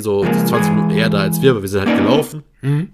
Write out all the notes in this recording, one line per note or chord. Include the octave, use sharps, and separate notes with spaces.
C#2 F3 G#3 A#3
E3 G#3 G#4
A#3 B3 C#4 D#4 D5